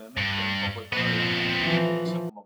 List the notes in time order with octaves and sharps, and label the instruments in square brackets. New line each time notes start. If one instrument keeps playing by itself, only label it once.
[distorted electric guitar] G2
[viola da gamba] A#2 F3 [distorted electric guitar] B3 C4
[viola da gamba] E3 F3